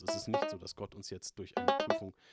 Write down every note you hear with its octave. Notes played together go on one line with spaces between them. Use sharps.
E4
C#4
D#4
B3
C#4
D#4
E4